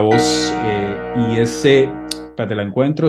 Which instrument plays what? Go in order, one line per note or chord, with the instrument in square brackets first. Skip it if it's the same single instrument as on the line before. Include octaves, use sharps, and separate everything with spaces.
[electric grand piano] B1 D#4 A#4 F#5 B6